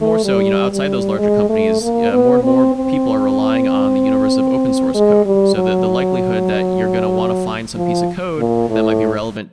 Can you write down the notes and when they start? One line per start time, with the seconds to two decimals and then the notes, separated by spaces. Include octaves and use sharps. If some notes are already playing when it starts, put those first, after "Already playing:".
Already playing: A3
0.24 G3
0.71 G3
1.18 G#3
1.49 A3
1.82 A#3
2.12 B3
2.44 C4
2.75 C4
4.94 G#3
5.25 G3
5.56 F#3
7.76 F3
8.39 A#2
8.70 A2